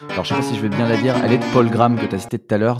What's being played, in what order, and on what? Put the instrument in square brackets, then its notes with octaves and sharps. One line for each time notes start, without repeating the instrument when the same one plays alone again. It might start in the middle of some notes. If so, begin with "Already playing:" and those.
Already playing: [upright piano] D3
[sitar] G3 B3
[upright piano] C#3 [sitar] F#3 A#3
[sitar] D3 F#3
D4
C#4 E4
E4
[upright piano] B2 [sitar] B3 D4
[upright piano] A#2
[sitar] A#3 C#4
B3 D4
[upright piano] A#2
[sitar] A#3 C#4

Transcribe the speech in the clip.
Alors je sais pas si je vais bien la dire. Elle est de Paul Graham que tu as cité tout à l'heure.